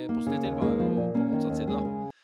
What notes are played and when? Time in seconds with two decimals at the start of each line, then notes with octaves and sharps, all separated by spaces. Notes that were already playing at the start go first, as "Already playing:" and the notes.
Already playing: D#4
0.09 A#3
0.26 C#3
0.44 D#2
0.62 G#3 A#3 D#4
0.80 F3
0.97 A#2
1.14 A#3 C#4
1.33 D#3
1.50 D#2
1.67 G#3
1.85 C#3